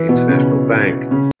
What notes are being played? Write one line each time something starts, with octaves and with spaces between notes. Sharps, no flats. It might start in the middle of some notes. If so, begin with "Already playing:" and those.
Already playing: E3 E4
B2 B3
C#3 C#4
C#3 C#4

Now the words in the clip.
international bank,